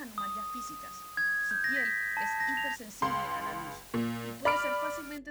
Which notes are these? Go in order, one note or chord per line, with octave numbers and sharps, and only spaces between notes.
D#6
D#6
G#6
G6
A#6
B6
A5
A#6
F7
C#2 C6
A#2
D5 B5 F6 D7